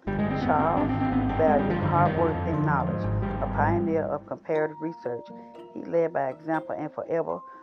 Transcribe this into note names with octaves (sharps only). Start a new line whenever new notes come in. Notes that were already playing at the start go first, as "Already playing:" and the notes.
G1 G3
G#3
G1
C4
F2 B3
G1 C4
G#1 D4
C4
G#1
C4
G#1 B3
G2 C4
G1 G#3
G3
G1
F3
G2 D#3
D3
G2
D#3
F2 F3
F2
D3
F2
G#2
G#1
G#1 G3
G#1
G#2